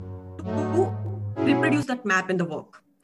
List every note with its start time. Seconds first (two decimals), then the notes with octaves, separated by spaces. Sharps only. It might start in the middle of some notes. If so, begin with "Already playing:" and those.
Already playing: F#2
0.43 G#2 F#3 A3 D#4
1.35 B2 F#3 C#4 E4 G#4